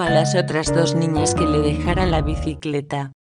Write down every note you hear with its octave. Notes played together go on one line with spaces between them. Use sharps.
C#3 G#3 D#5 F#5 A6
C#3 D4 A#4
G#1 F#2 F4 B4 F#5
D#2 F3 D4 D#6
F#1 C2